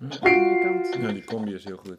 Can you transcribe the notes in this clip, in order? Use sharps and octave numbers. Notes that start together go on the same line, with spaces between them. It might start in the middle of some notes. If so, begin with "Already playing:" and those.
F4 F#4 C7 D7